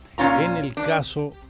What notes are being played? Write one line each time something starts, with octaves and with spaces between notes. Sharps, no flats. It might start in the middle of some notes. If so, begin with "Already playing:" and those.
A#2 C#4 F4 A#5
D4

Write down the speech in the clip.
en el caso